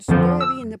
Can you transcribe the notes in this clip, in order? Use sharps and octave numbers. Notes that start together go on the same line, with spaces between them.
F2 D3 F3
E6